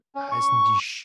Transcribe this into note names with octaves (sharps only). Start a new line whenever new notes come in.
C#4
C#6